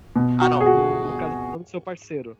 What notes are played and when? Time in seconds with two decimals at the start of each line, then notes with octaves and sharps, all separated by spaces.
0.16 B2
0.41 F#4
0.61 G#4
0.66 F#4